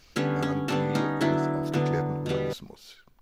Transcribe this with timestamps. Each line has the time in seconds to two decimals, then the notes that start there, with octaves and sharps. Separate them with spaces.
0.16 D3 G3 B3 C#4
0.43 C#4
0.68 D3 G3 B3 C4 D4
0.95 C#4 D#4
1.21 D3 F#3 B3 D4 E4
1.73 D3 F#3 B3
2.26 B2 G3 B3